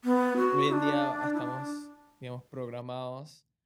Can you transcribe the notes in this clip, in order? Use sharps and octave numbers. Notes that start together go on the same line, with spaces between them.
B3
F#4
E4
D4
E4
D4